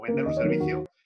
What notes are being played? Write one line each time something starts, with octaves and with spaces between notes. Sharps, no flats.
C#3 A#3
D#2 D#5
C#5
D#3 F#3 A#3
A#4
D#2 F#4